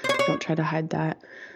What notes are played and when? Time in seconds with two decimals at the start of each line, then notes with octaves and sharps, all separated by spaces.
0.04 C5
0.09 C#5
0.14 C5
0.19 C#5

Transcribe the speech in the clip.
I don't try to hide that.